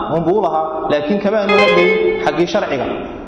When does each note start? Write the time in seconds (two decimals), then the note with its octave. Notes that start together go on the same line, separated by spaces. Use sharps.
1.49 G#4
1.58 C5
1.68 G#4
1.77 A4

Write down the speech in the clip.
unbuu u lahaa laakiin kama aanu hadlayn xaggii sharciga.